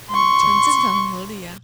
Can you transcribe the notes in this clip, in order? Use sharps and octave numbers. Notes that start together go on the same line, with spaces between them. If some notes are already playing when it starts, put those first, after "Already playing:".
C6 C#6